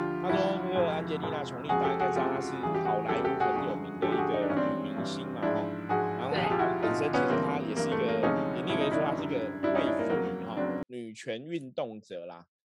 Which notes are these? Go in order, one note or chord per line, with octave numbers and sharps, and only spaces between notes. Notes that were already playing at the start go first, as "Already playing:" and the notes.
Already playing: D2 D3 F3 F4 G4
D2 D3 F3 E4 F#4
F2 C3 F3 G#3
F2 C3 F3 G#3
F2 C#3 F3 G#3 F#4 G#4
G4 A4
F#4 G#4
F2 C#3 F3 G#3 F4 G4
E2 C#3 E3 G3 G#4
G4
F#4 G#4
E2 C#3 E3 G3 G4 A4
G4 A4
F#4 G#4
F#2 D3 F3 G#3 F#4 G#4
F#2 D3 F3 G#3 G4 A4
G4
F#4 G#4
D#4
D4
G2 E3 G3 C#4
C4 D4
G2 E3 G3
G#2 F3 G#3 D4 E4
G#2 F3 G#3 F#4 G#4
C2 A#2 F3 G4
G#4
F4 G4
E4 F#4
C2 A#2 F3 D#4 F4
B3 C#4
G2 E3 G3 A#3 C4
G2 E3 G3 A#3
A3
A#3
D2 C3 F3 G#3 C#4 D#4
D2 C3 F3 G#3 E4
D#4
D4 E4
F#2 D3 G3
F#2 D3 G3 D4 E4
C#4 D#4
D4 E4
A#3
F2 C#3 F#3 A#3
C#3 F#3 C4 D4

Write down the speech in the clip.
他说那个安杰丽娜·琼丽，大家应该知道她是好莱坞很有名的一个女明星嘛，哈。然后她本身其实她也是一个，也你可以说她是一个为妇女哈女权运动者啦。